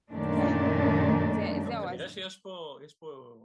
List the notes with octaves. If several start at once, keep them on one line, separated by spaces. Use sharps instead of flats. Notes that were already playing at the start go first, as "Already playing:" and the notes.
F#2 A#2 D#3 A3 C#4 D4